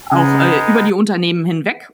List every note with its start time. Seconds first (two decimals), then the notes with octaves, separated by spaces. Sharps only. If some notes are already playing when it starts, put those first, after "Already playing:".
0.12 C#3 G#3 B3 D#4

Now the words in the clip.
auch äh, über die Unternehmen hinweg.